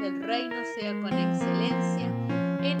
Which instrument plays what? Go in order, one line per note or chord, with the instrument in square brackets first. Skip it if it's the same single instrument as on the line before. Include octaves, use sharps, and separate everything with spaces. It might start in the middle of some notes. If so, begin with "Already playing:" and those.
Already playing: [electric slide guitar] C#4 F4
E4
A#4
G#3
[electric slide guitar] F3 [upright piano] C4
[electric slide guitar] F3 [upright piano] A#3
[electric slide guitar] F3 [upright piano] C4
[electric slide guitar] A#2
[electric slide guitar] F3 [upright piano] C#4
[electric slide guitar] F3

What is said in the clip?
del reino sea con excelencia, en